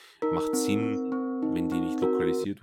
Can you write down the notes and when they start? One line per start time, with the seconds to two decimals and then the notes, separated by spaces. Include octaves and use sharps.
0.22 D#4 A#4
0.53 C4
0.83 C4
1.12 C4
1.43 D#4
1.72 C4
2.02 F#4 A#4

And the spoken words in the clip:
macht Sinn, wenn die nicht lokalisiert